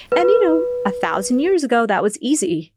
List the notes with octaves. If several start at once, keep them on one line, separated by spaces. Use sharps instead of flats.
B4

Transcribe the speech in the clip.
And, you know, a thousand years ago, that was easy.